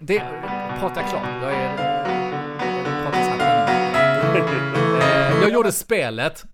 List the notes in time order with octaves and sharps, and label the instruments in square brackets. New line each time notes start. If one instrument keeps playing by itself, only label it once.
[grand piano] B2
G3 B3
B2
G3 B3
B2
G3 B3
D3 F5
F#3 B3
D3
F#3 B3
D3
F#3 B3
D3 F5
F#3 B3
C#3 E5
E3 A3
C#3
E3 A3
C#3 D#5
E3 A3